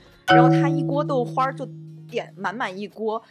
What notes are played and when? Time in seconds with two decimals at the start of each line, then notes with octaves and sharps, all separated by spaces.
0.28 D#3 E4 C#5 F#5 F#6